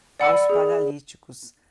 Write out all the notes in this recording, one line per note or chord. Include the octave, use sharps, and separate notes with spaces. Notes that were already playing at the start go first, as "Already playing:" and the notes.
D5 F#5 B5 E6
G#4